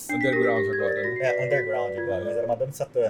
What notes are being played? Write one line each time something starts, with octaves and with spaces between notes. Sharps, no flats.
D4 C7
B6
G4 A#4 A#6
B6
G4 A#6
G#6
A#4 D5
A6
B6
F#4 A#6
C7
B4 D5 B6
C7
F#4 B6
B4 D5
F4 G#6
A4 D5